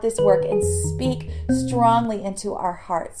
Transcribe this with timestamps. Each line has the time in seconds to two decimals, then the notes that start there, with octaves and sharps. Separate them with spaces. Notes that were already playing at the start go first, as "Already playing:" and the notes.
0.18 D#3 B4
0.41 D#3
0.52 G#4
0.63 F2
0.84 D#3
1.05 D#3
1.28 D#2
1.49 B2 C4
1.71 B2